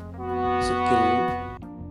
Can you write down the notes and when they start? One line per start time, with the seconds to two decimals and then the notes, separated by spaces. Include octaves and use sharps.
0.20 B3 F#4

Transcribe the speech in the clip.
skill lu